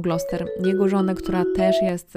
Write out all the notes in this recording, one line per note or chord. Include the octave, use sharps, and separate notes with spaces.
C#5
B4
A4
F#4
E4
E4
F#4
E5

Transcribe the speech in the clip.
Gloucester, jego żonę, która też jest